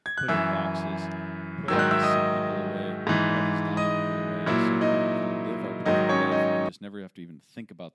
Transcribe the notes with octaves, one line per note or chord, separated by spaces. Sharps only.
G#6
F#6
F#2 E3 E5 E6
G#2 D#3 F#3 E6
F#6
E5 E6
D#5 D#6
G#2 E3
D#5 D#6
A#2 F#3 E4 E5
D#4 D#5
G#2 D#3 F#3 D#4 D#5
C#4 C#5
D#4 D#5